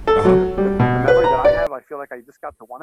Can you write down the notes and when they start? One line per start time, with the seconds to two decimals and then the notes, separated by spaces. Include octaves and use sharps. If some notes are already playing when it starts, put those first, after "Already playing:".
0.07 A4
0.25 F#3
0.58 G3
0.79 B2
1.08 B4
1.24 A#5
1.45 D5